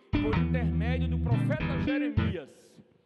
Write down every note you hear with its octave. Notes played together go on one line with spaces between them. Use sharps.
D1 G1 D4
D#2 E3 B3
A#2 D3 G3 C4
G1 E2 G2 E3
D4
F2 A2 D#3 G3